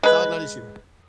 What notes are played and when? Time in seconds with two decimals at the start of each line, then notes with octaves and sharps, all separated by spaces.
0.03 G#3 B4